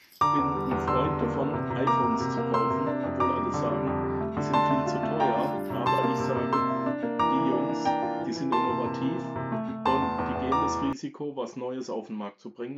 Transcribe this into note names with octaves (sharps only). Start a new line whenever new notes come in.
D3 A#5 D6
E2
G3
E2
D3 C6 E6
D3
A#3
E2
C3
C3
A#3 A#5 D6
C3
C3
A#3
A#3 C6 E6
C3
D4
F2
F2 A#5 D6
G3
D3
G3
F2
G3
A3
D3
D4 A5 C6
A3
F4
A3
F4 G5 A#5
D4
G3
C3
C3 A5 C6
A#3
C3
C3
C3 C6 E6
E4
D4
A#3
E3 A#5 D6
E3
D4
D4
D4 G5 A#5
F4
E3
E3
A#3 A5 C6
C3
C3
E3
E3
C3
A3
A3
E2 A5 C6
E2
E2
E2
E3 A#5 D6